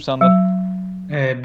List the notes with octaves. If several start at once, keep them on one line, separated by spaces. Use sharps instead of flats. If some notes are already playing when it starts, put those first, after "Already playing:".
F#3